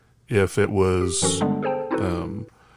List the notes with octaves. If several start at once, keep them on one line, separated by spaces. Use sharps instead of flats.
G4
G2 D#3 F3 C#4 F#4 A4
D3 G3 G#3 B3 D4
G#4 A4 C5 G5 A5
C4 D#4 E4 F#4 A4 B4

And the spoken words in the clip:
if it was, um,